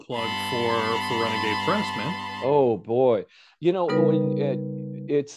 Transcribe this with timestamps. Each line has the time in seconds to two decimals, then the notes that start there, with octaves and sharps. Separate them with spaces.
0.15 G2 B3 A5 B5 C6
3.88 C#3 G3 B3 D#4 A#4 B4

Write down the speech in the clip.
plug for for Renegade Press, man. Oh boy, you know when it, it's